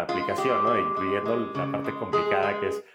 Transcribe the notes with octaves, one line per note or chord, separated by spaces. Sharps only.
G#3 F4
G#3 G4
G#3
G#3
G#3
C#3
G#3
G#3 G#4
G#3